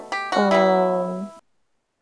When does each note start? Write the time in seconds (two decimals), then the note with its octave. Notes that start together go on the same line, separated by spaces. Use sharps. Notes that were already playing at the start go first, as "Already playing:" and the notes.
Already playing: B2 A3
0.12 G4
0.32 F#4
0.51 E3 B3 E4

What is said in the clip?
嗯，